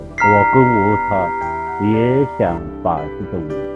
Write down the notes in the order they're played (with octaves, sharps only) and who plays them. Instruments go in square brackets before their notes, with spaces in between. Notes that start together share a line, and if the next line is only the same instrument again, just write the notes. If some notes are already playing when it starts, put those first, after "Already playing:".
[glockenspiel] A#5 F6 B6 C7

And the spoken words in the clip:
我跟吴涛也想把这种